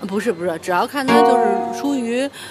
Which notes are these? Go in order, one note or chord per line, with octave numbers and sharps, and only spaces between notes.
A#3 F#4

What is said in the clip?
不是不是，只要看他就是出于